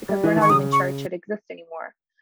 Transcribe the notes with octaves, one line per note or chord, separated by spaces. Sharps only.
G3
E3
D#3
C#6
C#3 D#6
C#6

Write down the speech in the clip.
because we're not even sure it should exist anymore,